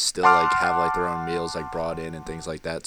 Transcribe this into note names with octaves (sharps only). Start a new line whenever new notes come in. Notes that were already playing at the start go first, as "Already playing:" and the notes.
F#5 A5 C6 D6 F6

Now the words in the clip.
still like have like their own meals like brought in and things like that.